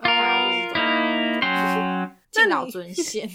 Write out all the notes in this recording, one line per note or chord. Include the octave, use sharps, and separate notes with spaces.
F4 A#4
A#3 D#4 E4
F#3 C#4 G5 C6